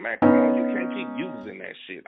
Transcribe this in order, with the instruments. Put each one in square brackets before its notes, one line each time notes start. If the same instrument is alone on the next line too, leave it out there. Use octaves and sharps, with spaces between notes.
[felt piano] B3 C#4 D#4